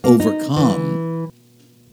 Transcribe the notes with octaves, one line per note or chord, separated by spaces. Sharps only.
A#3
D#4
E3